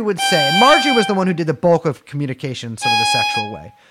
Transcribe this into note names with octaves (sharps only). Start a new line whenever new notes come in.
G5
G#5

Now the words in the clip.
would say, and Marjorie was the one who did the bulk of communication, sort of the sexual way.